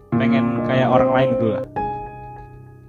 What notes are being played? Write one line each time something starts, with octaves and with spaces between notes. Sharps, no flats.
A#2
C4